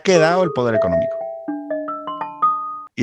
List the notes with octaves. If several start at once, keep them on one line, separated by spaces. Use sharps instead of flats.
G#4
G4
A4
E5
E5
G5
D4
D#5
E6
C6
A5
D#6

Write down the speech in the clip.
quedado el poder económico. Y